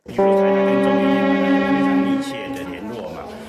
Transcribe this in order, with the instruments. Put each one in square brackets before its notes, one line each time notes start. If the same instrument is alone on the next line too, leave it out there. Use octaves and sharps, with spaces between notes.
[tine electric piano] G3 [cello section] C#4